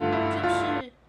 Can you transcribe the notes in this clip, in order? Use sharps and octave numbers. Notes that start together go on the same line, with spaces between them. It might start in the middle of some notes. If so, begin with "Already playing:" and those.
Already playing: G2 D3 A3 F4
E4
F4